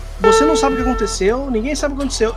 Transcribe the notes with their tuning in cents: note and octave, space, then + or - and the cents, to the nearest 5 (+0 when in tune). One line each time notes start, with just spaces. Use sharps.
A4 +20